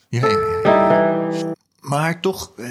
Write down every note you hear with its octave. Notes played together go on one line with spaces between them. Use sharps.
A4
G3 D#4 E4
E3